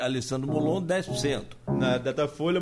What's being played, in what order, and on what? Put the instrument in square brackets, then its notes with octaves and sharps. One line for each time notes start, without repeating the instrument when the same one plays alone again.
[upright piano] B2 F#3 A3 C#4
C#2 B2 G#3
C#2 C#3 F3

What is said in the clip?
Alessandro Molon, 10%. Na Datafolha,